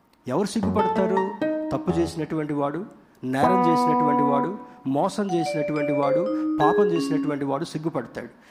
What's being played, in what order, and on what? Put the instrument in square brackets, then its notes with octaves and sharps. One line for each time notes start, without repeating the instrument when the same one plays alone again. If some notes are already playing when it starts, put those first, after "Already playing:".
[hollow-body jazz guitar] F#2
A4
A3
A#5
D#4
E2
[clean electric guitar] B3
[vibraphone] F#5
D5
D5
C5
D#4
G#4
C#4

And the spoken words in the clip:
ఎవరు సిగ్గుపడతారు? తప్పు చేసినటువంటి వాడు నేరం చేసినటువంటి వాడు మోసం చేసినటువంటి వాడు పాపం చేసినటువంటి వాడు సిగ్గుపడతాడు.